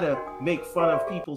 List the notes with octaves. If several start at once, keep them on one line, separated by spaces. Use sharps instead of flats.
D4 F#4 A#4 D#5 G5 C6
D4 G#5 D#6
A#4 B4
F4 G4 C5 E5 F5 G5
F4 A4 D5 G5 C6 C#6
G#4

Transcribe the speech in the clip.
to make fun of people